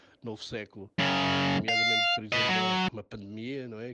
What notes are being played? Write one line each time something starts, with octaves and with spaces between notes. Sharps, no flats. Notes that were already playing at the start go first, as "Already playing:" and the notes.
F#2 C#3
F5
B4 D#5
F#3